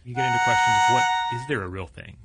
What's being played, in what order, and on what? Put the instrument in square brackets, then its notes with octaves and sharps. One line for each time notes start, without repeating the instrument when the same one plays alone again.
[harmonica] F#5 A#5